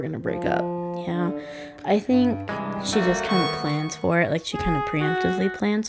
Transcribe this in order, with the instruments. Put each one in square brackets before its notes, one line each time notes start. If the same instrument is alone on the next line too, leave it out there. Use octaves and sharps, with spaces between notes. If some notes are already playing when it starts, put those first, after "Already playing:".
[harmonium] F3
D3
[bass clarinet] G2
[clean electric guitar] C3 E3 G#3 [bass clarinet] G3
[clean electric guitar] A3 [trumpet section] A#3 F#4
[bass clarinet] D#3 [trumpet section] B3 C#6
[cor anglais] G#4
F#4